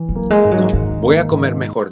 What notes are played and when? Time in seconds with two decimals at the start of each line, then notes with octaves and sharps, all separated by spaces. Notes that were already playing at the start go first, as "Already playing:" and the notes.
Already playing: E3
0.09 F#3
0.15 A#3
0.30 G#3
0.44 G#2
0.51 F#3
0.73 G#2 D#3
1.02 A#3
1.31 G#2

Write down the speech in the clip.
No, voy a comer mejor.